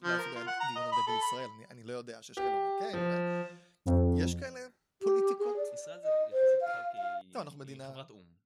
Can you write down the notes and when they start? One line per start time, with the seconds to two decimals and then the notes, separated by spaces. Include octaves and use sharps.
0.04 F3
0.18 A#4
0.35 F4
0.47 F#5
0.60 A#5
0.75 D#5
0.92 B5
1.07 A4
1.22 B5
2.37 G4
2.93 F3
3.85 F2
5.02 G4
5.39 G#4
5.57 D5
6.04 D#5
6.33 C5
6.61 F5
6.98 F5